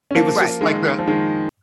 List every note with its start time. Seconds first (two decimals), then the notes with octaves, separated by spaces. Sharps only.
0.11 C#4
0.15 F3 A#3
0.61 D#3 G#3
0.99 F3
1.08 D#3 G#3